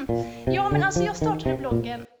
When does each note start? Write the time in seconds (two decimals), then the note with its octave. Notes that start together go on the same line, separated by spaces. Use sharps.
0.09 A#2
0.47 C3
0.71 D3
0.96 F3
1.22 D#3
1.46 C3
1.71 A#2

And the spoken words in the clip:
Ja, men alltså jag startade bloggen.